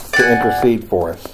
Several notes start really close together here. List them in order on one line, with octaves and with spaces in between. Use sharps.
D5 F#5 G#5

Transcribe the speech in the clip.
to intercede for us?